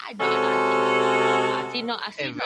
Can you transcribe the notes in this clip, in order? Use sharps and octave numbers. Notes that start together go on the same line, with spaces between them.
C3 G#3 C#4 F#4 A4